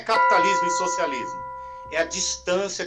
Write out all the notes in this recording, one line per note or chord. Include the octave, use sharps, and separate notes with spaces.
C5 B5 F6 B6